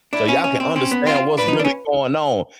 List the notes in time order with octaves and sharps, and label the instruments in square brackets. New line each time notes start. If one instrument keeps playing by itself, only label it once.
[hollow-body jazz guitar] D4 [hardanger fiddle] E4
[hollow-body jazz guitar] C#4
C#4
C4
[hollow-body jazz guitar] C4 [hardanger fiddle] C#4
[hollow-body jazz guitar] B3
[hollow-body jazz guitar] C4 [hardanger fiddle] F4
[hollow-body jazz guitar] D4 [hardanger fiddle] B4
[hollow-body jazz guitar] D#4
D4
C#4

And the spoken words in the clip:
So y'all can understand what's really going on.